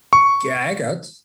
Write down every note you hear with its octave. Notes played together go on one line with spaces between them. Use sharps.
C#6